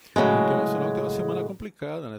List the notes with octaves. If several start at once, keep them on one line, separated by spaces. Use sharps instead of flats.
A2 C#3 F#3 G#3